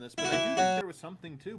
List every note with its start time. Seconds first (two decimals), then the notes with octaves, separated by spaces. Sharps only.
0.18 E4
0.25 F#4
0.32 E3 E4
0.57 F#3 F#4